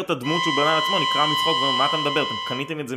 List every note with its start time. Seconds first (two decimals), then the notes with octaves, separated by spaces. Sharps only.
0.26 B5 C6